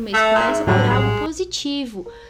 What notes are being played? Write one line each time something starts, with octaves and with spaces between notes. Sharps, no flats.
A3 E5
A#2
G#2
A2 D3 F#3 G3
G#3